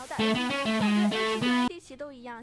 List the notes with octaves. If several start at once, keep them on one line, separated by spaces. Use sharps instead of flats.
A3
B3
C#4
A3
G#3
A3
B3